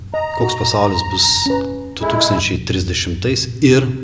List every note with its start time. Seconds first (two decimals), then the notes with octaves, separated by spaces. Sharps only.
0.14 D#5 A#5
0.41 F#4
1.46 C#4 B4
2.01 G#3 E4 A4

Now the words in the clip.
koks pasaulis bus 2030 ir